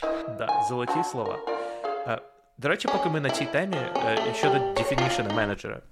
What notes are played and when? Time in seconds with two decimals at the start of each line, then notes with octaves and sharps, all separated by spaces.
0.02 E3 E4 D#5
0.49 G#5
0.87 F#3 F#4 A5
1.25 A#4
1.47 F4 A#4 D5
1.84 G#4 C#5 F5
2.88 C#4
3.29 E4
3.73 F3
3.95 C#4
4.17 A3
4.43 G3
4.76 C#5
4.98 F4
5.30 D#4